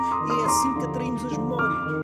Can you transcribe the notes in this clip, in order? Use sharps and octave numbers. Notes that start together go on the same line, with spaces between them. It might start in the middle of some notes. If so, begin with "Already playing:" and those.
Already playing: F2 A#5 D6
C6 D#6
D#3
C6 D#6
C6
D#2 A#5 D6
D3 F3
D#2
D3 F3
F2 D6 F6
D#3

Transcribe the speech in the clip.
E é assim que atraímos as memórias.